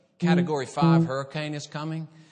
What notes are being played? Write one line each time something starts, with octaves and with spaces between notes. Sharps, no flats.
F3
E3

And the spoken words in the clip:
category five hurricane is coming